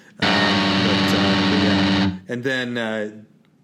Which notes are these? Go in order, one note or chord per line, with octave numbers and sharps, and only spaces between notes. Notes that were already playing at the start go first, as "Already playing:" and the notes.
G2 F#3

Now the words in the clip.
um, but uh, but yeah. And then uh,